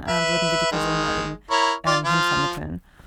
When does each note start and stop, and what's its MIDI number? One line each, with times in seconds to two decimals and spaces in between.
0.08 0.70 71
0.08 0.70 76
0.72 1.32 51
0.72 1.32 56
1.51 1.73 64
1.51 1.73 70
1.51 1.73 73
1.86 1.98 65
1.86 1.98 74
2.04 2.53 53
2.04 2.53 65